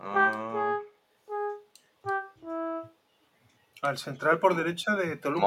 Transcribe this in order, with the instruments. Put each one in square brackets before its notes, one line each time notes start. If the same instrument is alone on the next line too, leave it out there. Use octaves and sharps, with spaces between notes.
[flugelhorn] G4
G#4
G#4
G4
E4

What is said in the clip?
ah. Al central por derecha de Toluca.